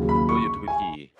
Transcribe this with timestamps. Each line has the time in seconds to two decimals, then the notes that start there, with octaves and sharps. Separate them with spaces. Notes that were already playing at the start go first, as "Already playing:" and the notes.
Already playing: D#2 C#3 F#3
0.09 B5
0.29 C#6
0.68 G#5